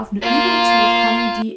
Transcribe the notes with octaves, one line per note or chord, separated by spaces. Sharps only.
A#3 F4